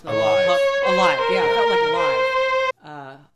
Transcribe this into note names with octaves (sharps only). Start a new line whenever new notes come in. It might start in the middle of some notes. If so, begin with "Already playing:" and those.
C#5
C5
A#4
C5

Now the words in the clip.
And they're Alive. All, hu- alive. Yeah, Yeah, I felt like yeah. alive. Uh,